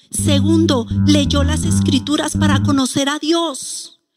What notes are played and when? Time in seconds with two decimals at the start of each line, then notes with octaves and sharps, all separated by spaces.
0.19 G2
0.91 G2
1.26 E2
1.63 G2
2.35 G2
2.53 G#2